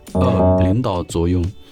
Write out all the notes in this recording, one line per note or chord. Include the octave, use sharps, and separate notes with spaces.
F#2
F#2